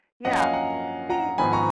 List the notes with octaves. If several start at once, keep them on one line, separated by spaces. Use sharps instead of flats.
F#2 F3 A#3 C#4 D#5 F#5
F5 G#5
F#5 A#5
F#5 A#5
G#1 G#2 F3 B3 G#5 B5
A#5 C#6